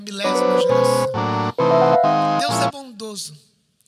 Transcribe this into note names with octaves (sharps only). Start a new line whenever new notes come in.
F#3 B3 D4 C#5
B4
C5
B4
B2 G#3 C#4 C5
A2 F#3 A#3 D4
C3 E3 A3 C4 D#4 B4
E5
F#5
F5
D#3 G#3 C4 D#4
A#2 F3 G#3 C#4 E4